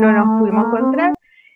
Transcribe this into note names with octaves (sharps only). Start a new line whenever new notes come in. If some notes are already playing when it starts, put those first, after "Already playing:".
Already playing: A3
A3
A#3
C4
D4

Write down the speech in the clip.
no nos pudimos encontrar?